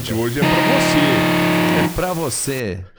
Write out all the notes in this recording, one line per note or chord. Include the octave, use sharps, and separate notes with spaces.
F3 D#4